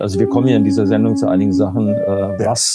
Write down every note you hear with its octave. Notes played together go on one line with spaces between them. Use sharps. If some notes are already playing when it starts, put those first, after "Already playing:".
G4
C#4
D5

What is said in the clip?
Also wir kommen ja in dieser Sendung zu einigen Sachen. Äh, ja. Was